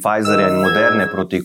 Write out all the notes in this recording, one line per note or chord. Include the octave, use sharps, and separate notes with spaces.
D#3 E6
G#2 G#6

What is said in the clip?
Pfizerja in Moderne proti